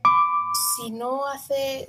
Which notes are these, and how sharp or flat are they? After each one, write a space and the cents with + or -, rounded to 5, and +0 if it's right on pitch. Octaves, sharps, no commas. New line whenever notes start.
B5 +25 D6 +0